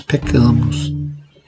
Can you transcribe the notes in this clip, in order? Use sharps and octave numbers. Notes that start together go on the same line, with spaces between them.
E2 D3